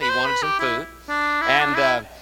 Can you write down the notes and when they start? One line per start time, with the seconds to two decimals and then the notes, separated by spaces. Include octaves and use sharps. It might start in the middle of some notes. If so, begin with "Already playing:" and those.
0.02 B4
0.10 C5
0.26 B4
0.42 G4
0.59 E4
1.09 D4
1.42 E4
1.59 D4
1.75 E4